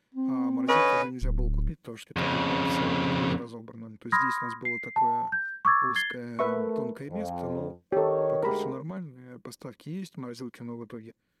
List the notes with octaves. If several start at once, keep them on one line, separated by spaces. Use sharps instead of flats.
C4
D3 C#4 B4 C#5 D#5
D1
F2 C#3
B5 C6 D#6 F6 G#6 A#6
C7
A5
G6
C#6 D6 E6 G#6 A6
G#6 A6 C7 G7
A3 A#4 B4 E5 C#6
F2
D#3 G4 A4 C#5
D2 G#3 G4 A#4 B5